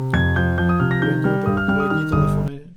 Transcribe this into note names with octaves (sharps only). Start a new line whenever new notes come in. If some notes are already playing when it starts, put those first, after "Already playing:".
Already playing: C3
F2 G#6
F3 G6
F3 G6
D#6
C3 F6
A#6
D#3 G6
G3 F6
G2 D#6
F6
G3 F6
D#6
D#3 F6
G1 D#6